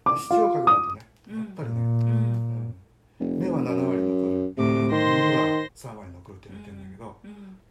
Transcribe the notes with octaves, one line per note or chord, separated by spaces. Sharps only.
D6
F4
D#6
A#2
F1
F#2
D2 A2 C3 D6
D#3 C5 C6 A#6